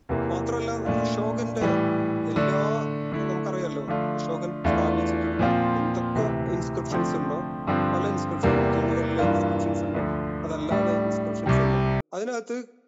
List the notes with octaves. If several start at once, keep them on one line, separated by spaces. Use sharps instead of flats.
E2 C3 E3 A#3
A#2 A3 D4 F4
A2 E3 G3
D3 A3 D4
D3 A3 E4
D3 F3 A3 D4 F4
E2 E3 A3 D4 F4
A#2 F3 C4 F4
D2 C3 E3
D3 F3 A3 C4
G2 D3 F3 C4
E2 C3 G3 A#3
G2 E3 A#3 D4 F4
D2 D3 F3
A2 G3 D4
C2 C3 G3